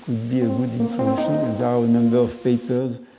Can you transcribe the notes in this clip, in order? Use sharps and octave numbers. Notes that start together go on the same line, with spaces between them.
C4
A#3
C4
D#4
F4